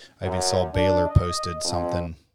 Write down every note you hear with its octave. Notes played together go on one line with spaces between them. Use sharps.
F#2
D4
D#5
F2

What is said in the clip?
I even saw Baylor posted something